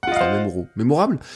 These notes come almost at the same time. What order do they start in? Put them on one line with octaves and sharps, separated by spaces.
F#5 F4 D#5 F5 C5